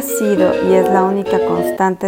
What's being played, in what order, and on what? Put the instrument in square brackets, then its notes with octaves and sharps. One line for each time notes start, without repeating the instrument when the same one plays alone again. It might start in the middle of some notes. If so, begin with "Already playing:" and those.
Already playing: [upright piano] C#4
[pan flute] A#4
C5
[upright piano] D#4 [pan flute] C#5
[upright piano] A#4 [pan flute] C5
[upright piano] A4
F#4
[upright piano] A4 [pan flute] C#5
[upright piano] A4 [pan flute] F5
[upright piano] F4 [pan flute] D#5